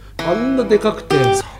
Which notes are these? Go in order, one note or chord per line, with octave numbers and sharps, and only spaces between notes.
E3
G4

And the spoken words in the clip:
あんなでかくて